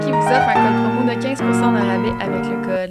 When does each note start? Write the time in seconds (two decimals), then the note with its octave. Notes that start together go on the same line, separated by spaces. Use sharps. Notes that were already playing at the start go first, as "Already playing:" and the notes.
Already playing: D#3 G#3
0.13 A#5
0.26 G5
0.35 F#5
0.40 G5
0.55 A#2 G3 A#3 A5
1.39 A#2 F#3 A#3
1.60 A#5
1.81 B5
2.25 D3 G3 A#3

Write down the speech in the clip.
qui vous offre un code promo de 15% de rabais avec le code